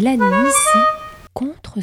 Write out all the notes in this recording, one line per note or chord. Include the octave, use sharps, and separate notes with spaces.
B4
C#5
C#5
D6
D#5